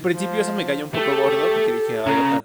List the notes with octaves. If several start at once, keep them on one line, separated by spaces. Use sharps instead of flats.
F3
A3 G4 A4
C#3 A#5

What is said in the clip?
principio eso me cayó un poco gordo porque dije, hay otra